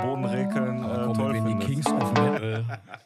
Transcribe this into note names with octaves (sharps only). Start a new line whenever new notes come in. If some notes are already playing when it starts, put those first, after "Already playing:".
Already playing: F#3
G3
G3
A3
A3
D3 A3
E3 G3
D3 G3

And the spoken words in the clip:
Boden rekeln, Aber äh, komm, toll wenn die findest. Kings of Metal